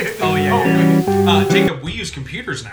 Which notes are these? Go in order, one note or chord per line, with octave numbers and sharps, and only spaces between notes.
G2 F#4 F#5
E3 G3 C#4
G2 G4 G5
E3 G3 C#4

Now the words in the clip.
Oh yeah, yeah, yeah. Uh, Jacob, we use computers now.